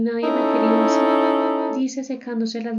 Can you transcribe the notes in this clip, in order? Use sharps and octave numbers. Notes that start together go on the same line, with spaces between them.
C#4 D#4 E4 A4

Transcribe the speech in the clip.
nadie me ha querido así, dice secándose las